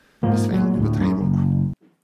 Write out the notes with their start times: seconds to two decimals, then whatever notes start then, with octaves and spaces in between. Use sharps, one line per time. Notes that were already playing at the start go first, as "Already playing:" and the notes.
0.23 G#2 F3 A#3
0.51 A#2 F#3 G#3
0.77 D2 A2
1.00 F#2
1.20 F#1